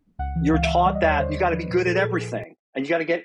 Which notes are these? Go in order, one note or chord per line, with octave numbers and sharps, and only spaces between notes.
C#2 F#5
E3
C#2 F5
E5
C#2
G3 D5
D#5
D#2 D5
C#5
D3 C5
G3
F3 B4
A#2
A#2 A4
G#4
A4
A#2
G#4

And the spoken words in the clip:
you're taught that you got to be good at everything, and you got to get